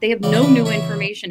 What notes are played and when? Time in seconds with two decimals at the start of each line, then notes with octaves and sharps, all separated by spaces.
0.23 C#2 C#3 E3 D5
0.33 E5
0.42 B4 D5
0.65 C#5 E5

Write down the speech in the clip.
They have no new information.